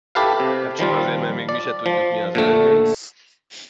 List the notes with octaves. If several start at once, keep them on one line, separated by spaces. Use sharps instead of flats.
E4 G4 A4 B4 F5
C3
D#3 F3 G3 F4
D5
F3
A#2 D3 A3